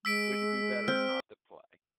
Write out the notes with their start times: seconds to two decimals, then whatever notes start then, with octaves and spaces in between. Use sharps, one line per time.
0.05 G#3 E6 B6 D7
0.88 C4 F6